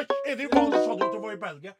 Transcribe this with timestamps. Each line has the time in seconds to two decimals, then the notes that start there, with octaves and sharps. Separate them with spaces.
0.10 C#5
0.52 C#4 D4
0.72 D#4 F#4 B4
1.01 E4 C5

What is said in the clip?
er det, da, sa du at du var i Belgia?